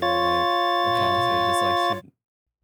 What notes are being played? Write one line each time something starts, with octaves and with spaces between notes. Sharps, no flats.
F4 C#5 A6